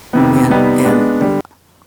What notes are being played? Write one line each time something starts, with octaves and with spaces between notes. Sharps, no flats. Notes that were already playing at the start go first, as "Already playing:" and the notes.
F2 C3 D#3 B3
C3 G3 B3 D#4
G#3 B3 D4
D3 G3